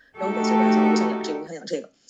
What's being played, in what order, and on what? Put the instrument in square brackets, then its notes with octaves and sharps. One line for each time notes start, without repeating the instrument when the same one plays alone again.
[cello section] A3 D#4 F#4 G4 A4